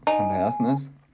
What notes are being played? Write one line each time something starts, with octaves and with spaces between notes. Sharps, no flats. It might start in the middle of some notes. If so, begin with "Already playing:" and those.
D#4 G#5